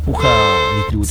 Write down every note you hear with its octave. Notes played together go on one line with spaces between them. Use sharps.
A4 C5